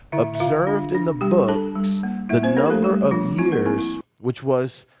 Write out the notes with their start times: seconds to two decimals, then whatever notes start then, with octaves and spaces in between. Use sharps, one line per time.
0.12 D3 E4 E5
0.35 E5
0.40 D3 F4 F5
0.67 D4
0.95 D4
1.21 G3 G4 G5
1.48 D4 A4 A5
1.75 G3
2.03 A#3
2.29 A#3 E4 E5
2.43 C4 C5
2.57 A#3 D4 A#4
2.66 G4
2.70 A3 A4
2.84 G3 G4
3.11 F3 D4 F4
3.39 C4 E4
3.52 A#3 A#4
3.66 C4 E4
3.79 E4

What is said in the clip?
observed in the books the number of years which was